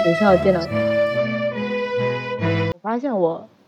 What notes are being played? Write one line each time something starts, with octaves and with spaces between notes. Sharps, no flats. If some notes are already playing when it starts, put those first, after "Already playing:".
Already playing: E5
E2 D3 G#3
A2 E3 A3 D5
B2 A3
B2 G#3 B4
B2 G#3
G#2 E3 B4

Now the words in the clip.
学校有电脑课。我发现我